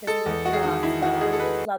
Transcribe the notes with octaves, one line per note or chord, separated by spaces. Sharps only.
G#3 A4
E2
G#3 F#4
G#4
D#3 F#4
D#3 E4
D#3 F#4
G#3 G#4
A4
G#3 B4